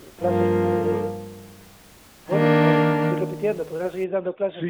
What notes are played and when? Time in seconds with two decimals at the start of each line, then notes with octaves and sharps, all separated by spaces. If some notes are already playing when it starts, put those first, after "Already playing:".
0.20 G2 F3 A#3
2.30 D#3 A#3 D4